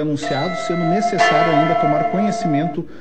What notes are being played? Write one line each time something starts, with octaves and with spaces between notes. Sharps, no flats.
E5 F5
A3 E4 F4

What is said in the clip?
anunciado, sendo necessário ainda tomar conhecimento